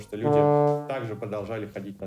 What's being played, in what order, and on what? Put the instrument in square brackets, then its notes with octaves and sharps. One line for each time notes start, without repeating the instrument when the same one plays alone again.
[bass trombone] D3